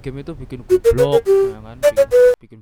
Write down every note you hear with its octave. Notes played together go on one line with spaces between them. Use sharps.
F#4
A#4
B4
A#4
G4
D5
C#5
B4